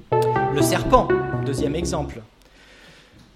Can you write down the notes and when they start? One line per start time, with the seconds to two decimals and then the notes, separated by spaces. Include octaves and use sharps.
0.12 B2 A4
0.36 C#2 G4
0.60 B2 E4
0.85 C#2
1.09 C#2 F#4
1.33 B2
1.58 C#2
1.82 C#2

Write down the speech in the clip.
Le serpent, deuxième exemple.